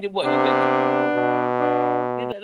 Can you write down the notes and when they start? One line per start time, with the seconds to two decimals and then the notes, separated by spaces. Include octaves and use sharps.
0.23 C3 B3 D4
1.15 B2
1.60 B3 D4